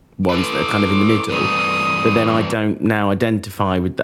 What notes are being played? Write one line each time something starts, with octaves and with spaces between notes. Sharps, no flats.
E4 A4 B4 D6
G2 E3 A3 D#6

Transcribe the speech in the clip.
ones that are kind of in the middle. But then I don't now identify with.